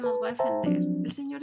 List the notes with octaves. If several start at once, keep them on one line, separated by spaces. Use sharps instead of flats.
B4 A5
C5 E5 G5 A5 A#5
F3 F#3 C4 D4